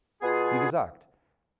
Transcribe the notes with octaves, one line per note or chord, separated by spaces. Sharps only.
B2 B3 F4 G#4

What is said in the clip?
Wie gesagt,